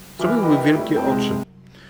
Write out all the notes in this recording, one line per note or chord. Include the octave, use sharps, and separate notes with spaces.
E3 E4 E5 D6 F6
A#4 B4 D#5 G5 B5
G3 A3 E4
C4 C5 G5 A5
C3 G#3